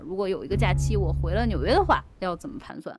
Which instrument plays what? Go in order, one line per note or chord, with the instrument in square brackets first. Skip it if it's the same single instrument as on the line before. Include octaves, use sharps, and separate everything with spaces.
[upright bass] F1 C#2